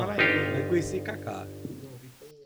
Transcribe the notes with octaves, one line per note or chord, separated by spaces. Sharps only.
G1 D#4 F4 G4 F5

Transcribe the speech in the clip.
fala ainda aí. Mas conheci Kaká. Não, Vitão.